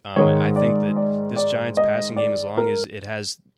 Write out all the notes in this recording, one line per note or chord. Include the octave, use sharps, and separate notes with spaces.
G#2 D#3 G#3 C#5
D5
D5
D5
D#5
D5
A#4